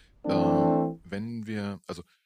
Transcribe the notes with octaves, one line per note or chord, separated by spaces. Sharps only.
E3 A3 C4 D4